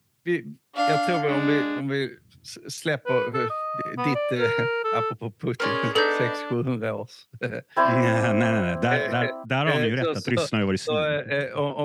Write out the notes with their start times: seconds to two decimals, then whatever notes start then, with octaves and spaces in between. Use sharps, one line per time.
0.75 D4 F5
1.27 G#3 D4
3.06 B4
3.34 A4
3.50 D#5
3.98 B3
4.15 D5
4.39 A#4
4.84 A4
5.60 C#4 G#4 A#4 D5 C6
5.95 B3 D4 D#4 A4 G6 F#7
7.76 C4 E4 C5 D5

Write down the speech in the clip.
vi, jag tror om vi, om vi släpper eh, ditt, apropå Putin, 600-700 års. eh, Nej, nej, nej. nej. Där, där, där har ni ju Eh, rätt att ryssarna har varit Så, eh, och,